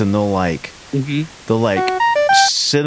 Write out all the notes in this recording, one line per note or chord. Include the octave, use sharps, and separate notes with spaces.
F#4
A#5
D5
G5